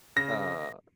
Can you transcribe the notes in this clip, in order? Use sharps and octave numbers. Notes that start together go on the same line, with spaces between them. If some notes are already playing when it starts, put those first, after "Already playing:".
C#3 A#6